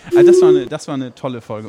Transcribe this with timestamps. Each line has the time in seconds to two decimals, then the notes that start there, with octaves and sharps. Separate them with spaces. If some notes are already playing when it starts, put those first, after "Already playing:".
0.12 F4
0.34 F#4